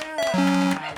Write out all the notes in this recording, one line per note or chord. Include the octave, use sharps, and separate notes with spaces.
E5
F#3 C#4